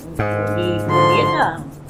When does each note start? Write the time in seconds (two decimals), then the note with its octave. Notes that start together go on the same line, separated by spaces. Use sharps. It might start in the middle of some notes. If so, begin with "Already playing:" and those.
0.19 G#2
0.86 D3 F3 C6